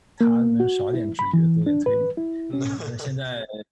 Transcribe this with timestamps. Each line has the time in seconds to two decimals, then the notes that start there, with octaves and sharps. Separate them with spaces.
0.21 A#3
0.60 F#4
0.94 E4
1.19 B5
1.33 E3
1.66 D4
1.86 B4
2.17 E4
2.53 C#4